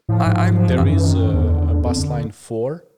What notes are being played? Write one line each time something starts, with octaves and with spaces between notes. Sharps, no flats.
A2 F3
G#2 F3
F2
F#2 E3
D#3
E2 D3
F2 D3